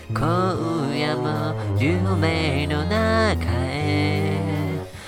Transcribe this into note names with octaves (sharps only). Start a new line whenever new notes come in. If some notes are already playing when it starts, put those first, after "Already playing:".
A2
A#2
A2
A2
A#2
B2
A2
G#2
G2
G#2
F#2
G2
F2
E2
F2
G2
F#2